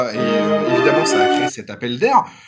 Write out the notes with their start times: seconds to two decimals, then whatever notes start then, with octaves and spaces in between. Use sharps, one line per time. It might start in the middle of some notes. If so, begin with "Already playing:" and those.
0.15 D#3 G#3 G#4 D#5
0.65 E4 F4 G4 D#5 A5
1.06 D4 F#4 F#5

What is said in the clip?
Et évidemment, ça a créé cet appel d'air.